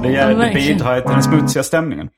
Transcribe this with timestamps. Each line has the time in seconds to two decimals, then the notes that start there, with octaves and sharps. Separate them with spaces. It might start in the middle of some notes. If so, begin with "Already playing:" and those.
Already playing: F#2 F3 G#3 C#4
1.05 C#2 C#3 G#3 B3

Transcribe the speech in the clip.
Det, Ja, det bidrar till den smutsiga stämningen.